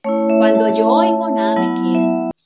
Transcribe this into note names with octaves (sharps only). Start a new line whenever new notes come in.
A3 C#4 E4 C#5
E5
A5
F#3 B3 E4 F#5
E5